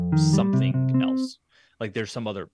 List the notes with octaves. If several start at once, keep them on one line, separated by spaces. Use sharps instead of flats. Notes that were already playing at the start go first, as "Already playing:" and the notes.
Already playing: F2
D#3
G3
C3
C3
C4